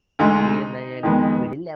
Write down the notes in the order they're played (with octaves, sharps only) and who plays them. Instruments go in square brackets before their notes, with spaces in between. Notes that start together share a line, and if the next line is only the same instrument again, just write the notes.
[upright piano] D2 D3 G#3 D#4
F2 D#3 G#3 B3